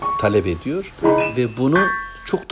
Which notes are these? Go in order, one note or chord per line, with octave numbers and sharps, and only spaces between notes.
C#6
C#3 E3 D#4 B5
D#7 E7
C#6 G6 A6 B6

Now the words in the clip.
talep ediyor ve bunu çok